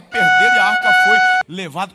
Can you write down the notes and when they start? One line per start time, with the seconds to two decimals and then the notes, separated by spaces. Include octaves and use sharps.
0.15 F#5
0.83 F#5